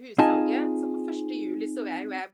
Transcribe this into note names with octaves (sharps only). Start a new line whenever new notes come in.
C4 D#4 F4 G#4 G#5 A5